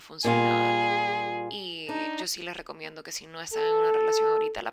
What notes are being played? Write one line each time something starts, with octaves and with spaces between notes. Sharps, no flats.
A#2 G3 F4 G#4
D4 D#4
A4